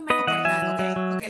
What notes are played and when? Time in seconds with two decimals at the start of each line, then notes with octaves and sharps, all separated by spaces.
0.10 B3 B4 D#5
0.27 E3 D#5 F#5
0.45 F#3 E5 G#5
0.62 F#3
0.79 F#3
0.96 F#3